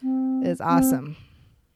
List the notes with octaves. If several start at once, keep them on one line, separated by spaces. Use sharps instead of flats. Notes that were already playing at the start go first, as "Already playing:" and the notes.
C4
C4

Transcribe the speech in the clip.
is awesome.